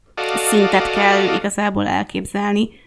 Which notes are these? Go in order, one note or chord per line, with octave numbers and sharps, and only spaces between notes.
F#4 A4 D5 D#5 F5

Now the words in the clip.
szintet kell igazából elképzelni,